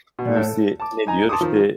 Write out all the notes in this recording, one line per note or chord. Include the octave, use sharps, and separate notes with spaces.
B2
A4
A5 D6
D#4 G#5 A#5
A5 C6 D6 D#6
D#3 F3